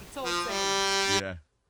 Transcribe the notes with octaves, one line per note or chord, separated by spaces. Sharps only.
F3
G3